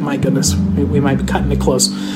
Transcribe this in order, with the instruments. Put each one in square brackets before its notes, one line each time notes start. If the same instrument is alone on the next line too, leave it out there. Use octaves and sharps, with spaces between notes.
[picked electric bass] D3 E3 F#3
F2
F3 G3
F2
C3 F#3 G#3
C2
C2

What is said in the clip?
My goodness, we might be cutting it close.